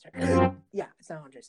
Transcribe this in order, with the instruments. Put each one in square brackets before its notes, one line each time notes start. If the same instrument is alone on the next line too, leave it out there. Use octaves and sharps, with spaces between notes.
[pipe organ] F#2 F3 C4